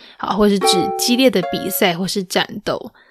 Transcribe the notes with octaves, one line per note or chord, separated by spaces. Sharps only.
F#4 A4 G5
C#5 F5